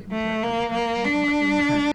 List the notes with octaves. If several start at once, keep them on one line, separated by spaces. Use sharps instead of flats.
A3
A#3
A#3
D4